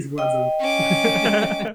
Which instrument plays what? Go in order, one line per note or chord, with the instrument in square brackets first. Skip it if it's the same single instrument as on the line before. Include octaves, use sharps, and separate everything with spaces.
[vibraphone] D#5 G5
[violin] C#4 D6